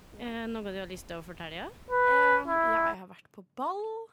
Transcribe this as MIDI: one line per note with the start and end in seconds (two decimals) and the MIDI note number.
1.90 2.37 71
2.48 2.89 64